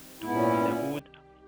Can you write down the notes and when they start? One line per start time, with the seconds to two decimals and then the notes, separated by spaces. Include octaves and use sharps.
0.20 E4
0.25 B3
0.29 A#2
0.33 C#4